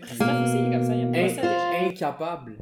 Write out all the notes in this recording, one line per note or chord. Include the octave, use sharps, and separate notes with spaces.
B2 A#3
F4 C5